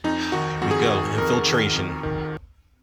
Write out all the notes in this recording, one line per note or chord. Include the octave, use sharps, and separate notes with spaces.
F2 D#4
D#3 F#4
F2 F#4
G#4
F#4
D#3
F2 A#4
D#3
F2
D#3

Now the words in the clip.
Here we go. Infiltration. Oh,